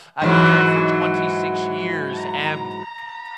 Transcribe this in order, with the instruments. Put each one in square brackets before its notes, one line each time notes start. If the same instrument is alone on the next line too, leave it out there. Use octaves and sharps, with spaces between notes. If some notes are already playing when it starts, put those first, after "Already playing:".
[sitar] G#2 E3 F#3